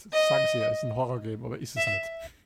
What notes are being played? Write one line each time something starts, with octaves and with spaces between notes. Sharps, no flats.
D#5
E5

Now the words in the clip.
Sagen sie ja, es ist ein Horror-Game, aber ist es nicht.